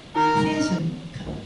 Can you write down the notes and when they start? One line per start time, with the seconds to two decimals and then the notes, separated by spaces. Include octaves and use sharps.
0.15 D#3 A#4
0.34 G#2
0.53 D#4